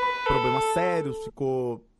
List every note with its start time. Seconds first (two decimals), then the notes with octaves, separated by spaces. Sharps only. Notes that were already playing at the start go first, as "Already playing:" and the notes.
Already playing: B4
0.26 A4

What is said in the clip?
problemas sérios, ficou.